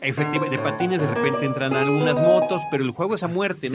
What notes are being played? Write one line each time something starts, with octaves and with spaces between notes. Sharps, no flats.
D3
C5
A2
F#5
A2
A#3
D5
G#4
B3
D#4
G#5